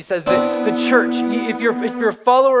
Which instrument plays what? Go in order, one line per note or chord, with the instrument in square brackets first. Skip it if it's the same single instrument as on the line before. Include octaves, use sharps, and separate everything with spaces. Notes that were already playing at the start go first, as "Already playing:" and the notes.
[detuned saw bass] B3 [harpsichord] C4 D4 [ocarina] E4